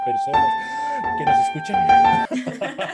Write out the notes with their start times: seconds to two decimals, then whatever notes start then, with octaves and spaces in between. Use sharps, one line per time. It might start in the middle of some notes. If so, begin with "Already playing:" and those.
Already playing: G5
0.34 A5
1.04 A5
1.27 G5
1.74 G5
1.89 G5
2.05 A5